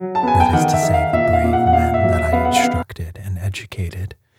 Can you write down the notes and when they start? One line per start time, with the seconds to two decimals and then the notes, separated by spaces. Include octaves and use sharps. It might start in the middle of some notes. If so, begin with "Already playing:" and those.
Already playing: F#3
0.15 A5
0.23 B3 G#5
0.40 G5
0.53 D#3 F#5
0.74 E5
0.83 D#3
0.94 F5
1.13 A#2 E5
1.33 F5
1.44 A#2
1.53 F#5
1.67 F#5
1.73 A#2 F5
1.94 E5
2.04 F#3
2.13 E5
2.32 B3 F5
2.45 F#5
2.56 F5
2.63 B3